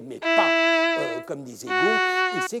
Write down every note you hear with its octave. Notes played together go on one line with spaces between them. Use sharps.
E4
F#4